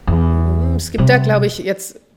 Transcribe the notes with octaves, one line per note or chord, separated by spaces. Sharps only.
E2
C3 G3